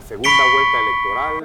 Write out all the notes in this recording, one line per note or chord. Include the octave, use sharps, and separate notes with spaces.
B5 C#6 B6 C#7 D7 G7